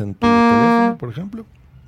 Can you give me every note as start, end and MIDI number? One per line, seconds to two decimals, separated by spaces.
0.23 0.88 58